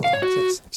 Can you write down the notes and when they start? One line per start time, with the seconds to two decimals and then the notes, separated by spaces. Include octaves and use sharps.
0.04 F5
0.13 C#5
0.22 F#4